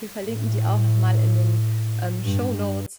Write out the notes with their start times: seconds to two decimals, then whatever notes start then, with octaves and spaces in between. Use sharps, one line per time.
0.25 A2
2.23 G2